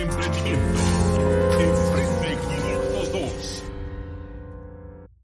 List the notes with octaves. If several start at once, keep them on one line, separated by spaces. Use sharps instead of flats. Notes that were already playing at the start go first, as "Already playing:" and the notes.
Already playing: F3 D5
F2
A3
C#3
F3
F2
G#3 C5
C#3 C5
B4
C4
C5
F3
G#3
C#3
A#3 B4
D3
C#4
B4
G3 C5